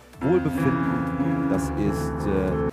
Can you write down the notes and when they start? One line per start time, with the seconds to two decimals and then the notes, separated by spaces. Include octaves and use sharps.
0.21 F2
0.54 C#3 E3
0.86 F2
1.19 C#3
1.25 E3
1.52 D2
1.85 C3 E3 A3
2.18 D2
2.51 C3 E3 A3